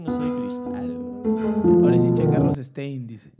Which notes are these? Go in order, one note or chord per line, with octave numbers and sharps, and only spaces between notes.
B3
B3
A3
G#3
F3
B2
D#3
D3
C#3